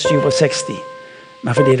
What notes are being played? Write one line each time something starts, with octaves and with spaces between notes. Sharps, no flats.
C5
C5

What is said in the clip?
67, men fordi det